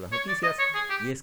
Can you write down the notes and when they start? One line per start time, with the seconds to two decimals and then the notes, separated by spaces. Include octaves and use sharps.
0.12 C#5
0.28 D5
0.43 D#5
0.59 C#5
0.74 G#4
0.90 G4